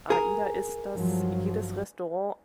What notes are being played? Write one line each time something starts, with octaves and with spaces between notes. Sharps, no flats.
G#4 A#4
G2 F3 F#3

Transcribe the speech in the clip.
AIDA ist, dass jedes Restaurant